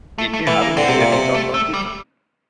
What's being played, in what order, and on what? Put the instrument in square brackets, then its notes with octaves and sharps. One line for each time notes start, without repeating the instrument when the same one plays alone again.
[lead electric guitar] A3
A3
[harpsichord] E3 [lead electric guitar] A3
[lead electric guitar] A#3
[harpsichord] D3 [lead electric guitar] C4
[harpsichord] C3
A#2
C3
[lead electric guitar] A3
A3
G3